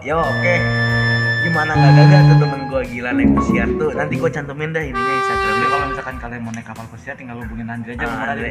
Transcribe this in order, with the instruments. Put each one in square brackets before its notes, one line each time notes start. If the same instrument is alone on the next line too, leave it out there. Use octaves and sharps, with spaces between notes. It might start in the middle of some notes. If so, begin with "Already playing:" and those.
[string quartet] A#2 A6
[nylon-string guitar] D3 [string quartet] G#5
[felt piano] C#4
C#2
C#6
C2
F#4
C5
C3
[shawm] G4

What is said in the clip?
Yo, oke. Gimana nggak gagah tuh temen gua gila naik pesiar tuh. Nanti gua cantumin dah ininya Instagramnya. Jadi kalau misalkan kalian mau naik kapal pesiar tinggal hubungin Andre aja Ah, ada di